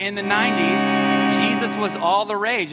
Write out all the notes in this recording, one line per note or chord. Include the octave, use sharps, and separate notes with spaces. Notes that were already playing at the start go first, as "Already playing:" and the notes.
C#3 G#3 C#4 D#4 F#4 G4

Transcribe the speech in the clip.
in the 90s, Jesus was all the rage.